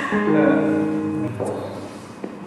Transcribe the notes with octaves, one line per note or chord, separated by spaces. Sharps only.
G#3
D#3
C#4